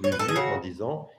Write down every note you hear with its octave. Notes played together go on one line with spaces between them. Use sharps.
C#5
B4
A4
G#4
C#3 F#4